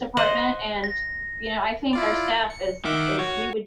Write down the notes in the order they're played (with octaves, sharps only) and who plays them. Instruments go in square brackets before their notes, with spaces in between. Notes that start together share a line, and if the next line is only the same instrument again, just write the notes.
[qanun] C5 D#5 F#5
[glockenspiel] A#6
[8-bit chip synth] E4 F4 D5
C#7
[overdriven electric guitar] D#3 [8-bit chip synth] E5 F#5 D6
[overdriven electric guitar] F#4 [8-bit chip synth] C#5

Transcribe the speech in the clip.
department. And, you know, I think our staff is, is we would